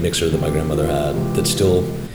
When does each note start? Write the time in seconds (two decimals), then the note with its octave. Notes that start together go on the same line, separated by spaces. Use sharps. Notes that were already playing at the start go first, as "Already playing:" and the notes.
Already playing: C3 F3 A#3
0.32 C#3 E3 A#3 G4
0.74 F4
1.14 C3 E3 G#3 G4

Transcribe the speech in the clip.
mixer that my grandmother had that still